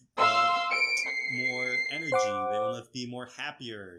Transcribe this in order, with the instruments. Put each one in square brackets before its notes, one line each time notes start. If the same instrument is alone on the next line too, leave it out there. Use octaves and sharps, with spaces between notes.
[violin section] F5 C6 E6
[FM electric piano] C#7 [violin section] D7
[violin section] C7
[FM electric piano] C5 F#5 D6